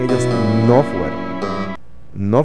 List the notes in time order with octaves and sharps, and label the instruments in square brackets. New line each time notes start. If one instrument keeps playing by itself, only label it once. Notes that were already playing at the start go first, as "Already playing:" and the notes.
Already playing: [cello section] F#3 C#4 E4
[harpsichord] B2
A#2
G2